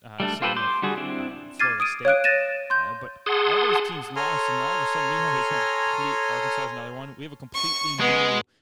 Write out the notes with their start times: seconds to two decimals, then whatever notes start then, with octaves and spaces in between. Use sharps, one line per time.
0.20 G3 A3 D4
0.42 F4 G4 A4 B4 C5
0.56 C6 D6 G6
0.82 D3 G3 F#4 G#4
0.97 C4 D4 E4
1.60 D6 F6 G#6 A6 C7 D#7
1.80 D#6 D7 D#7
2.05 C#5 F5 F#6 D7
2.24 A6 A#6 D#7 E7
2.70 C6 G6
3.26 G#4 F#5 A5 C6 D#6
4.16 A4 C#5 G#5 A#5 C6 F6
7.54 C#6
8.00 G#3 B3